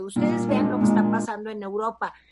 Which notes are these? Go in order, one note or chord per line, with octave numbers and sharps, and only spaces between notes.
A#2 G3
G#3 D4
A#2 G#3